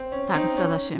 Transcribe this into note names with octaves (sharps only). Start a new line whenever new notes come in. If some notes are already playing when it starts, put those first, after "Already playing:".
Already playing: C4
C#4
C4 D#4
C#4